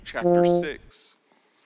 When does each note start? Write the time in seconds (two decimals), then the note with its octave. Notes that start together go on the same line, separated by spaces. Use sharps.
0.23 F3